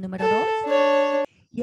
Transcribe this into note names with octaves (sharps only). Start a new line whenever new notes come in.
A4
D4 C#5